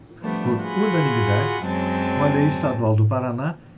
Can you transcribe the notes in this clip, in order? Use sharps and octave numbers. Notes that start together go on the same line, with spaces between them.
F3 G3 A3 B3 D4
F4 F#4 G#4 F#5 G#5 B5
F#2 F#3 G#3 C4 G#5 A5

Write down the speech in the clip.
por unanimidade, uma lei estadual do Paraná